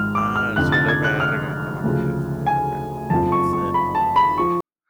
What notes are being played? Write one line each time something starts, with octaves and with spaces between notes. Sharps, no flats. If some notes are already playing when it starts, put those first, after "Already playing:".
Already playing: G#1 G#2 F3 F6
D6
F6
F1 F2 D3 F3 F#6
A6
G#6
F#6
F6
D2 C#3 F3
G#5
F#1 F2 F3 A5
C#6
C#6
B5
A5
B5
F3 C#6